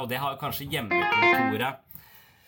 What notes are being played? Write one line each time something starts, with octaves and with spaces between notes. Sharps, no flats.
F4
G#4
A#4
F4
C4